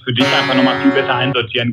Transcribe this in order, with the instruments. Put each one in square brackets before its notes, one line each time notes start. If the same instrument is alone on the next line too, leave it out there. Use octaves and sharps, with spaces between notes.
[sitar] C#3 F#3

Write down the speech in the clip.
für dich einfach nochmal viel besser einsortieren